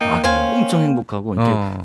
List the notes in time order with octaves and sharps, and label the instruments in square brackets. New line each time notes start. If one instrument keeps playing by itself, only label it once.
[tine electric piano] A#3 G5 [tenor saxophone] D#4
[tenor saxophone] C#4 [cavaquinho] C5 F5 G#5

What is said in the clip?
아 그래요. 엄청 행복하고 이렇게 어.